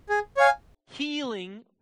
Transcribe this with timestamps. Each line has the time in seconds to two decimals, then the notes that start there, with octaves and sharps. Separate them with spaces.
0.09 G#4
0.37 C#5 F5 G#5